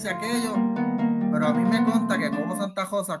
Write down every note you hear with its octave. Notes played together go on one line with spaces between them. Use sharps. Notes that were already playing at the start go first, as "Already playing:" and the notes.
Already playing: A2 D3
F3 F4
F3 B3
G3 A#3
D#3 B3
D#3 A#3
G3
C3 B3
A#3
F3 A#3
B3
A3 C4
A3 C#4
F3 D4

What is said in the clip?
si aquello, pero a mí me consta que Cobo Santajosa,